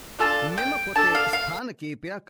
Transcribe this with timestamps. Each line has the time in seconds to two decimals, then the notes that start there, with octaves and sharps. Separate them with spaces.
0.19 D4 F4 A4 A5
0.58 G5
0.95 D4 A4 A5
1.15 F5
1.33 F5